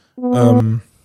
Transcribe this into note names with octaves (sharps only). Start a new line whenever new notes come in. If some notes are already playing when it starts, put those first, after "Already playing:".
B3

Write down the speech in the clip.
ähm,